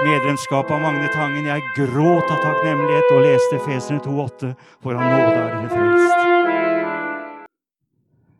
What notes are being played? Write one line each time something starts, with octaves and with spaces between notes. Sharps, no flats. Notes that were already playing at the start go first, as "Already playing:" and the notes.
Already playing: C5
F2 E3 A3 C5
F2 C3 E3 A3 C5
B4
B2 G#3
G#2 E3 A3 E4
F4
F4
A2 E3 G#3 E4
D4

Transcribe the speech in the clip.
medlemskap av Magne Tangen. Jeg gråt av takknemlighet og leste Feserne 2,8. For av nåde er dere frelst.